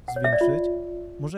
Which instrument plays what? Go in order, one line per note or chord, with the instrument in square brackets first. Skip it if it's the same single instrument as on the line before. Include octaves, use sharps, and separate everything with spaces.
[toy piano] F#5
C#5
E5
D5
F4